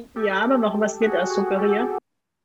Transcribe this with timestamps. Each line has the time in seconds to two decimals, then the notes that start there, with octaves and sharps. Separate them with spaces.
0.16 G4 A4
1.01 F#4 G#4
1.30 F#4 G#4
1.58 G4 A4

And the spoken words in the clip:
Ja, aber noch was wird erst suggeriert?